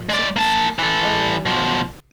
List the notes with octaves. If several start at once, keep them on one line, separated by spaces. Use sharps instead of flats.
G#3 D5
A#3 A5
E3 A4
B2 F3